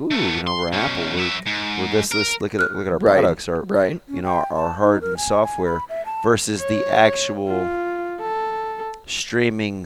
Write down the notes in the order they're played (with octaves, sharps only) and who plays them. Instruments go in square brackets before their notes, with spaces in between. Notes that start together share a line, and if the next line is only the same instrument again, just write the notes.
[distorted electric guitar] A3 B3
C6
B2 C#4
F#3 E5
G#2
A#4
[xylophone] F6 F#6
[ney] C#4
G5
A5
D#4
A#4
G#5
G#5
B5
E5
A5
[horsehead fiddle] C#5
F4
A4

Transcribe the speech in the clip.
ooh, you know, we're Apple, we're we're this this look at look at our Right, products our right. you know, our, our hardened software versus the actual streaming